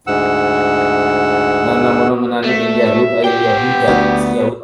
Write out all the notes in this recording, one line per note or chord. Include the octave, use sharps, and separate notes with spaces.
D2 G#2 F#5 E6
A3 E5
B3 G4 G5
D2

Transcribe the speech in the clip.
lan lamun menani ing Yahud ay Yahuda si Yahud